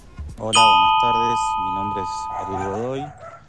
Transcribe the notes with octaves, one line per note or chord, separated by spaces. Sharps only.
A5 B5 D#6 D#7 F#7 G7